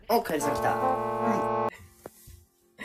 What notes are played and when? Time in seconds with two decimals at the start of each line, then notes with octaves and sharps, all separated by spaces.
0.40 A#2 A3 A#3 D4
0.81 C4
1.22 A#3